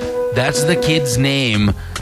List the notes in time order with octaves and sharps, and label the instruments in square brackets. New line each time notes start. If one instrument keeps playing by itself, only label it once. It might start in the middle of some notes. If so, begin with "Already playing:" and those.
Already playing: [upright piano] B3
B4
B4
B3
B3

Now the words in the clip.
That's the kid's name.